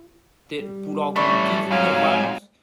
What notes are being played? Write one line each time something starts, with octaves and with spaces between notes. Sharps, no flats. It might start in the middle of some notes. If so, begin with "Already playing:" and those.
G3
E3 G3 A3 C#4 D5 B5 C#6
F2 G#2 F#3 G#3 F5